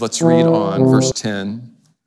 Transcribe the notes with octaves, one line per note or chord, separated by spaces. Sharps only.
E3
C3